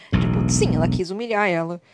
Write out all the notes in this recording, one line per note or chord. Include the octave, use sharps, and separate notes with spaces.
E1 B1 A2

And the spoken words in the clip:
Tipo, sim, ela quis humilhar ela.